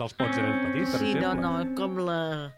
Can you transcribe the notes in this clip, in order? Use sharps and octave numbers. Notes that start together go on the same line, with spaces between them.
C4 C#4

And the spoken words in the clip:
dels pots de nen petit, per sí, exemple. no, no, com la,